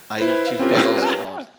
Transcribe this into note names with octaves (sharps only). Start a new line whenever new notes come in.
E4 B4 C5
C4 C#4 F4 G4 A#4 B4